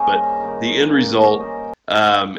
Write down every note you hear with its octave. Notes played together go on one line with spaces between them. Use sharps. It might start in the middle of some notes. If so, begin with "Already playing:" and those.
Already playing: A#3 C#4 G#4 A#4 C5 D#5
G2
D#3 A#3
G2
D#3 A#3
D#3 A#4 C#5
A#3 C#4 C5 D#5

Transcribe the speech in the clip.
But the end result um,